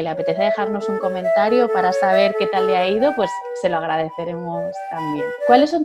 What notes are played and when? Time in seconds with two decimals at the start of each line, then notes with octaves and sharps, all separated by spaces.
0.13 C#5
0.36 E5
0.57 A4
0.79 A4
1.01 C#5
1.23 E5
1.45 A4
1.67 A4
1.89 C#5
2.11 E5
2.33 A4
2.55 A4
2.77 C#5
2.99 G5
3.21 B5
3.43 B4
3.64 D5
3.86 G5
4.08 B5
4.30 B4
4.52 D5
4.74 G5
4.96 B5
5.17 B4
5.40 D5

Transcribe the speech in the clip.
y le apetece dejarnos un comentario para saber qué tal le ha ido, pues se lo agradeceremos también. ¿Cuáles son